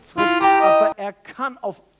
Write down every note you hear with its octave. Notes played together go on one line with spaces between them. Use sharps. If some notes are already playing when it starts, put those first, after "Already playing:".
E4 F4
G4 G5 A#5
D#5